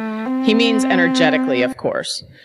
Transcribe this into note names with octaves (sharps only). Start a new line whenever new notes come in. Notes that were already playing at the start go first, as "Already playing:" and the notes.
Already playing: A3
C4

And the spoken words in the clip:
He means energetically, of course,